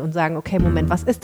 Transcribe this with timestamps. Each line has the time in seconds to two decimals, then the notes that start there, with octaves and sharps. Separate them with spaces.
0.59 F2
0.65 E2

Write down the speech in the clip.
und sagen, okay, Moment, was ist